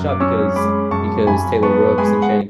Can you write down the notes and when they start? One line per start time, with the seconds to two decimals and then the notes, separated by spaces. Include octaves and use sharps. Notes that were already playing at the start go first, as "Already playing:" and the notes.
Already playing: F#2
0.09 D6
0.20 C#4 C#6 E6
0.56 G#3 B5 D6
0.91 F#2 A5 C#6
1.27 F#2 G#5 B5
1.62 B3 A5 C#6
1.98 G#3 G#5 B5
2.22 F#5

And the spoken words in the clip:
shot?" Because because Taylor Rooks and Channing